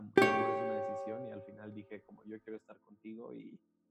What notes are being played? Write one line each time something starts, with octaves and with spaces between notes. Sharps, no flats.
G4 C#5